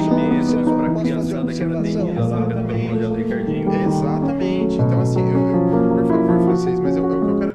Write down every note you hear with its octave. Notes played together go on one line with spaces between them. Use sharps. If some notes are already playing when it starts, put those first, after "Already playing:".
Already playing: E3 G3 D#4
B3
B3
B3
D#4
E3
B3
B3
B3
E3
G#3
F3
A#2
A3
A3
A#2
A3
A#3
G3
D#3
G3
D#3
A#3
C#4
F#3
A3
B2
B2
F#3
C#4
F3
A#3
A#3
E4
F3
F#4
F#4
C#4
F#4
G#3